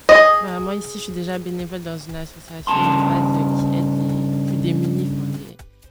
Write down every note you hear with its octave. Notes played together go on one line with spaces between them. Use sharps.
G#4 D#5
G2 C#3 D4 A5 C6